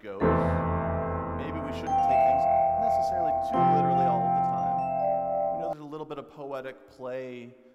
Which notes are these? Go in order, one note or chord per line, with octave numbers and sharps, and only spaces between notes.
F1 E2 E3 A3 C4 A4
G5
F5
E5
F5
C3 F3 C4 G5
F5
F5
E5
D5